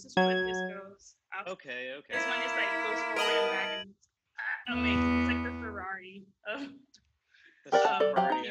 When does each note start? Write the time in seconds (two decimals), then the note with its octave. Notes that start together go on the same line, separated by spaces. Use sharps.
0.17 F#3 G#6
2.13 A#3 E4 G#6
3.16 B3 A#4 D#5 A5 D7 D#7 F#7
4.70 E2 B3
7.72 G4 A#4 D5 F#5
7.85 F#5 A5
8.00 A4 D5
8.16 F#3 G4 F5 A#5
8.30 D#4 A#5